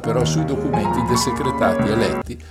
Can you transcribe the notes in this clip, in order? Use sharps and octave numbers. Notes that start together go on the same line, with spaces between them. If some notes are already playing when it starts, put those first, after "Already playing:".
D#3 F5
D#2
D#2
G#3
F3 G#5
A#5
A#2
B5
A#2 B5
C#6
B5
A#3
C#3 B5
A#3 C#5
C#2
F#3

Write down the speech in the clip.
però sui documenti desecretati e letti